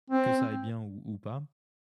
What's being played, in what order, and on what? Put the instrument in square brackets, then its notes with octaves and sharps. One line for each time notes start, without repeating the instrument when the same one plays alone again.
[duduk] C4